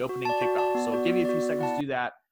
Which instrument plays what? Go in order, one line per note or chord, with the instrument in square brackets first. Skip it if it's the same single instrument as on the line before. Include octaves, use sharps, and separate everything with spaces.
[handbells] F#4
D5 A5
F#4
D5 A5
B3
F#4 D5
B3
F#4 D5
B3
E4 D5 F#5 A5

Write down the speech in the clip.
opening kickoff so i'll give you a few seconds to do that